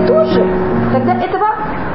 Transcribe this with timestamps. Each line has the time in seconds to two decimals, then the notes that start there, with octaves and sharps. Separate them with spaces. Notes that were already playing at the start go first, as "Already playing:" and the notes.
Already playing: A#2 F#3 D#5
0.31 F#3
0.72 A#2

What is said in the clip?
то же, тогда этого